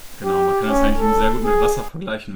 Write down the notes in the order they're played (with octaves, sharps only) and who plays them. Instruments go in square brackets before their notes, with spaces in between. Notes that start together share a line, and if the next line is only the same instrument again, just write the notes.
[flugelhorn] G4
C#4
A4
G#4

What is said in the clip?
Genau, man kann das eigentlich sehr gut mit Wasser vergleichen.